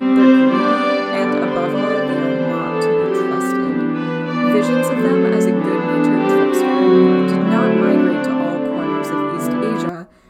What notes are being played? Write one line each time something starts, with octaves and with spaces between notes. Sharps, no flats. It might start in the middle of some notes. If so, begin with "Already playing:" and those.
Already playing: G3 C4
C5
G3 B3 D4 D5
D3 G3 B3
C5
D3 G3 C4 D5
C5
E3 B3 D4
A4
F#3 C4 G4
E3 B3 D4
B4
E3 B3 D4 D5
C5
F#3 A3 C4 A4
E3 B3 D4 A4
G3 C4 G4
F#4
D3 F#3 C4
F#3 A3 C4 E4
D4
D3 A3 C4
D3 G3 D4 E4
D4
E3 B3 D4 E4